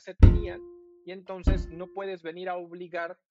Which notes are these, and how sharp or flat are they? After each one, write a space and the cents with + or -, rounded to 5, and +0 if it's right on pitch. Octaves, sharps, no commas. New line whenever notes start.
F4 +0
F4 +10